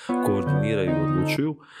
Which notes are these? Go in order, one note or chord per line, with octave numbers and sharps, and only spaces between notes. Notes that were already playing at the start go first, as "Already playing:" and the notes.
B3 F4 C#5
D3 G6
C4 D#4
A4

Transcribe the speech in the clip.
koordiniraju i odlučuju